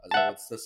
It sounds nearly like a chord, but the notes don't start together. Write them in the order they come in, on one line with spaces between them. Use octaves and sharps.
A5 F#5 E5